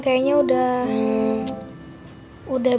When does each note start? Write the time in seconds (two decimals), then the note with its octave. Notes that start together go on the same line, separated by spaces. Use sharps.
0.22 F4
0.83 A3 C4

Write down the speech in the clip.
kayaknya udah udah